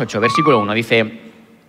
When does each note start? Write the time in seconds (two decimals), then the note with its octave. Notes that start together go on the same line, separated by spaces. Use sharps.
0.24 C#6
0.35 D6
0.46 C#6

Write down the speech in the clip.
8, versículo 1 dice,